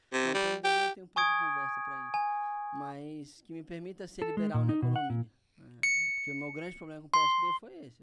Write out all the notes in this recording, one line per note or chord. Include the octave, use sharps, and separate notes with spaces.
C3
G3
G4
G#5 C#6 D#6 G#6 D7
G#5
A4
G#3
A#2
D#4
B2
F#5
A#2
C#7
C6